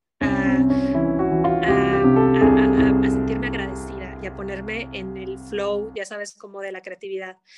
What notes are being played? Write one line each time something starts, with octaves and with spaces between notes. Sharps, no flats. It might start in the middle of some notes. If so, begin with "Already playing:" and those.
C2 C#4
C4
C3
C#4
E3 E4
F#4
E3
F4
C2 G4
G4
C3
A4
C2 G#4
C2